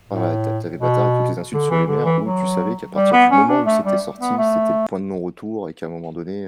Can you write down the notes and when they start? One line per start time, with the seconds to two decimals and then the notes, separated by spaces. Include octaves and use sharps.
0.09 A2
0.80 B2
1.53 D3
1.70 E3
1.88 D3
2.05 E3
2.24 F#3
2.96 G3
3.13 B3
3.31 C#4
3.49 D4
3.66 A3
3.85 G3
4.21 B3
4.38 A3